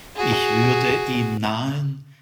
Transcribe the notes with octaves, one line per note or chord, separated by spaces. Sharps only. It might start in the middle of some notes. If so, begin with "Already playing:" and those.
F#4 G#4